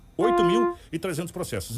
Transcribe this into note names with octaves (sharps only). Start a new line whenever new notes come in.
F4